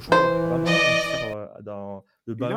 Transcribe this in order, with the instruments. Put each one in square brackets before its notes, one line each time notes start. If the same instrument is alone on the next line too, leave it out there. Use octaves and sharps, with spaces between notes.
[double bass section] E3 [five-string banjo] C5
[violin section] D5 D#5